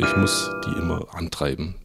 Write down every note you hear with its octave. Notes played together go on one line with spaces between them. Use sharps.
G2 A#2 E3 D6 F6 D#7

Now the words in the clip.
Ich muss die immer antreiben.